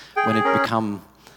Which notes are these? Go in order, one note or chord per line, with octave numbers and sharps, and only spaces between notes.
G#4 G5
C#4 A#4